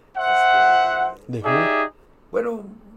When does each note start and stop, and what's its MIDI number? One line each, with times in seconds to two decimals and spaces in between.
0.17 1.11 72
0.17 1.11 76
0.17 1.11 78
1.44 1.83 63
1.44 1.83 67
1.44 1.83 68
1.44 1.83 74
1.44 1.83 76